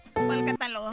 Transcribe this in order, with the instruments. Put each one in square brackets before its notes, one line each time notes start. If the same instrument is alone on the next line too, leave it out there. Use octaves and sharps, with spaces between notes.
[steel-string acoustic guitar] B2 F#3 B3 [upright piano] A4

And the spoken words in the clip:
¿Cuál catálogo?